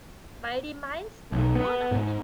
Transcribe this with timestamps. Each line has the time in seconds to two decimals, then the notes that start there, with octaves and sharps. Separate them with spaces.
1.32 B1
1.55 B3
1.91 G#2